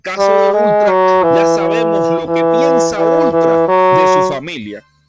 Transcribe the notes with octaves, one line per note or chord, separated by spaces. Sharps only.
G3
G#3
F#3
E3
E3
E3
E3
E3
F#3